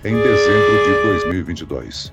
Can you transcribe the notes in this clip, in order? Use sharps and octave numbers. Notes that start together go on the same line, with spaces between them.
G#4 D5